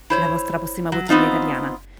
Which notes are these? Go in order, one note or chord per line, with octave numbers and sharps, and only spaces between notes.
E4 C5 C#5
F#3
B3 C4 D#4 F4